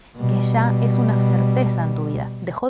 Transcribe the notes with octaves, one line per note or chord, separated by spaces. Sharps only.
B2 G3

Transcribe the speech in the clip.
que ya es una certeza en tu vida. Dejó